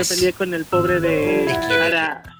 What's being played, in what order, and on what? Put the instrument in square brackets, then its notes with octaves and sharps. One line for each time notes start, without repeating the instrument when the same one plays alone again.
[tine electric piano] G#1 [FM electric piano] E6
[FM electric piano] C5 C#5
[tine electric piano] F3 G3
[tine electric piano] E4 [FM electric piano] F#5 G#6
[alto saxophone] B4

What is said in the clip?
estás? peleé con el pobre de... ¿De quién? ¿De Ara.